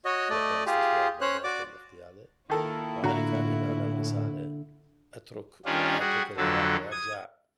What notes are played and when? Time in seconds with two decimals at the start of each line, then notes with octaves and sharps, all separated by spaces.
0.05 F#4 C#5 D#5
0.30 A3 D5 D#5
0.66 F4 G4 G#4
1.21 C#4 C5 C#5 F#6
1.44 F#4 D5 D6
2.50 D#3 A#3 E4 F4 A4 A#4
3.04 A2 D3 F#4 A#5
5.65 D#3 G3 C#4 D4 F4
6.00 G3 F#4 G#4
6.37 F2 D3 F#3 A4
6.92 D#6 G#6